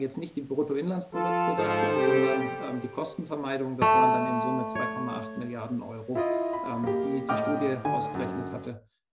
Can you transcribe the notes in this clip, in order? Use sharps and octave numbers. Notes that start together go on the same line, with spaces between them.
F3 F4 A4
G#2 F3 A4 C5
C3 G3 G4
A3
C#5
E4 F4 D#5
B5
A#3 G4
A2 D#5 G5 D6 F6
D3 G#5
F#2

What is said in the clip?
jetzt nicht die Bruttoinlandsproduktbetrachtung, sondern ähm, die Kostenvermeidung. Das waren dann in Summe 2,8 Milliarden Euro, ähm, die die Studie ausgerechnet hatte